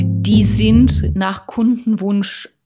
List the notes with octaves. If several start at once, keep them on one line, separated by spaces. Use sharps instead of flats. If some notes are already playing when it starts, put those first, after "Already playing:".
Already playing: G#2 F3 C4
A#1 G#2 G3 A#3
F1 D#2 D3 G#3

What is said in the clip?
Die sind nach Kundenwunsch